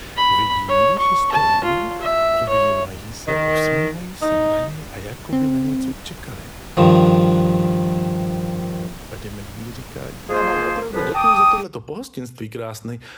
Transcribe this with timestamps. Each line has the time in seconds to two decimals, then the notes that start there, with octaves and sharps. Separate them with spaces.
0.17 B5
0.68 C#5
0.99 C#6
1.32 A5
1.64 F4
2.01 E5
2.49 C#5
3.28 D#3
4.22 D#4
5.33 C4
6.77 G2 D#3 F3
10.29 F3 G#3 A#3 F4 G#4 C5
10.93 C2 F2 A2 F3 B4
11.14 G5 A5 D6 D#6